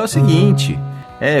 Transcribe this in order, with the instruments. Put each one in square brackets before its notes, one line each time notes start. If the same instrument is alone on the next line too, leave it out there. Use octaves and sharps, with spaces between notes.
[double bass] C#3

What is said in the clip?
o seguinte, é